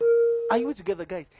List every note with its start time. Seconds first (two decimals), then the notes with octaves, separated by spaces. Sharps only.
0.01 A#4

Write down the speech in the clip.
Are you together, guys?